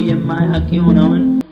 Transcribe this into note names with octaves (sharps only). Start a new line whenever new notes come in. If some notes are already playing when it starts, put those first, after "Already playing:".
Already playing: A3
C#3
C#3
E3
D#2
F3
A3
C4
C4